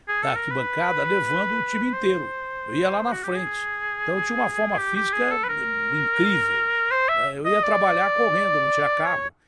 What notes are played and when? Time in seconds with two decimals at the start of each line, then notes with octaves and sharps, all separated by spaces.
0.08 G#4
0.23 A4
0.36 A#4
0.51 B4
1.93 C5
3.12 F#4
3.23 G4
3.36 G#4
4.78 G4
4.96 G4
5.13 G#4
5.31 A4
5.44 B4
5.49 A#4
6.91 C5
7.09 E5
7.45 D#5
7.63 D5
9.05 C#5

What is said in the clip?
da arquibancada, levando o time inteiro. Eu ia lá na frente. Então eu tinha uma forma física incrível. É, eu ia trabalhar correndo, não tinha carro.